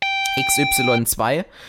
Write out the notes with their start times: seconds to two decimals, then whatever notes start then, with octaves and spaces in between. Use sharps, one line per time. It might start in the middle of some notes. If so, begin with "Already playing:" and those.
0.02 G5